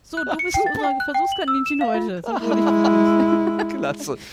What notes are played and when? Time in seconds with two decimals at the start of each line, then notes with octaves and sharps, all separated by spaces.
0.17 F#6
0.39 C#7
0.54 G5
0.66 A6
0.84 G5
1.00 F#6
1.14 G5
1.32 F#7
1.48 E6
1.66 E7
1.81 F5
1.94 F4
2.42 G#3 E4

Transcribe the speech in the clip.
So, du bist unser Versuchskaninchen heute. So wurde ich begrüßt. Klasse.